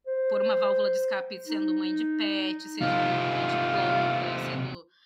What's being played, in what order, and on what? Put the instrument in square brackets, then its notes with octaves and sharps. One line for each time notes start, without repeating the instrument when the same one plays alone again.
[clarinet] C5
D#4
[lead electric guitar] C3 D#4 [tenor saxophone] F4